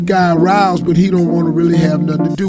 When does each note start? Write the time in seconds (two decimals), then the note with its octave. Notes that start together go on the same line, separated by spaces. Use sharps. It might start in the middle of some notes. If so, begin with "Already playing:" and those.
Already playing: F3
0.34 A#3 D4 F4
0.81 F3
1.27 A#3 D4 F4
1.73 F3
2.19 D4 F4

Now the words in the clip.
guy aroused, but he don't want to really have nothing to do